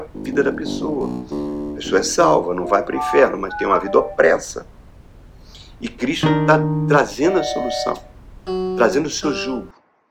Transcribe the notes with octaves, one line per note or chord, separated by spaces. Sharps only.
G#1
D1
G1
A1
B1
D2
E1
D#3
F4 D#5 F5
F#5 A5 C6 D6
E4 G#4
G#5 F#6
A5 C6 E6
D5 G5
D#3 D4 A#4
D5 D#5 F#5
F#3
G3